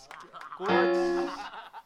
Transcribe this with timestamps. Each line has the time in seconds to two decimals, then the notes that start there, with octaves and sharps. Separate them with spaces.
0.68 F#3 C4 C#4 F4 A#5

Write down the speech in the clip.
Quotes.